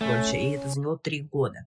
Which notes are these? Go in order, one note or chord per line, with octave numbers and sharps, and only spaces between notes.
A3 C#4